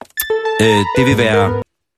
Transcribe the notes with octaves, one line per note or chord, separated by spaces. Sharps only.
A6
A4
A5
A#5
B5
B4
G#2
A#4
B3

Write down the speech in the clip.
Øh, det vil være